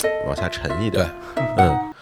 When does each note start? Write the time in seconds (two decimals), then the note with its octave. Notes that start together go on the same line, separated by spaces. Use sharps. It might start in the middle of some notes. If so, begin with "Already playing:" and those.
0.03 A4 D#5
0.37 F4 E5
0.69 F4 E5
1.03 F4
1.36 D#4 E5
1.58 F#5
1.68 D#4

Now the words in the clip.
往下沉一点，嗯，